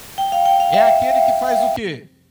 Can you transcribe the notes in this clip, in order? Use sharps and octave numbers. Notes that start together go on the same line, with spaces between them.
G5
F5
G5
F5
E5